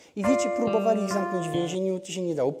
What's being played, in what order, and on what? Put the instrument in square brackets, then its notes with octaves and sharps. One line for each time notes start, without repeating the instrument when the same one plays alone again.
[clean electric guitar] F4 [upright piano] D5
[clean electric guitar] G3
F4
D3